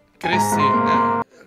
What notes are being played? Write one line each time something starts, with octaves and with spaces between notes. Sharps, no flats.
G#5
G#2 A#5
G#2
C6
A#3
C6
A#3